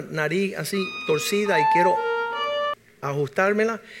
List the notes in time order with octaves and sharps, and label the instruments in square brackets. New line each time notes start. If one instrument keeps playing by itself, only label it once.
[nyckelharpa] D#6
A5
A#4
D5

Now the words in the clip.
nariz así torcida y quiero ajustármela?